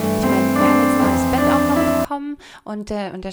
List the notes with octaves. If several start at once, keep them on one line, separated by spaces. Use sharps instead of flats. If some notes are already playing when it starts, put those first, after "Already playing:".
Already playing: G2 E3 A3
C4
D4
C4
F2 E3 C4
D4
E4